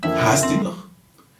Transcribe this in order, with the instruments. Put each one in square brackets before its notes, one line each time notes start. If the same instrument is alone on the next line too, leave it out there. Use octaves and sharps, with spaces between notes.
[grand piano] F2 D3 F3 A#3 [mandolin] E4
[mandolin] C4